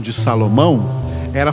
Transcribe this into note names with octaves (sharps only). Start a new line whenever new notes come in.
A2
C3
E2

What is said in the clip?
de Salomão era